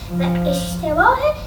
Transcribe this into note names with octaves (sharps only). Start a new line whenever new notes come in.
F3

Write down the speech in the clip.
و اشتباه